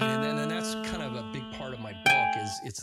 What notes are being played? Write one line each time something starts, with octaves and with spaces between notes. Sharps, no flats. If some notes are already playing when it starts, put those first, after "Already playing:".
A3
G5 G#5